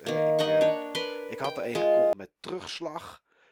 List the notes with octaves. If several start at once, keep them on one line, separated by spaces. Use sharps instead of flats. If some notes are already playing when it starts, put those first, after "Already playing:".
D#3 A#3
D#4 D#5 F#5 C#6
D4 C#5
A#4 B4 C6
G5
G#3 F4